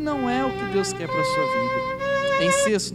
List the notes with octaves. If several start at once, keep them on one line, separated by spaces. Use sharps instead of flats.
G4
C5
C#5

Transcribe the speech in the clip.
não é o que Deus quer para a sua vida. Em sexto,